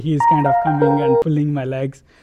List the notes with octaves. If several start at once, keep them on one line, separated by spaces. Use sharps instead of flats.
A#5
F5
G5
A#4